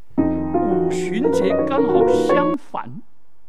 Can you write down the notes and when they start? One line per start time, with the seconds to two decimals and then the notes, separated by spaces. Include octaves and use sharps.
0.18 F2 D#4
0.36 D#3
0.54 D#3 F4
0.71 D#3 F#4
0.88 F3
1.07 F3
1.24 F#2 A#4
1.32 B4
1.42 F#2 C#5
1.50 D#5
1.59 D#3 C#5
1.77 D#3 A#4
1.89 F#4
1.94 D#2 F4
2.00 A#4
2.07 B4
2.13 D#2
2.29 F3 C#5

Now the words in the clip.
五旬节刚好相反，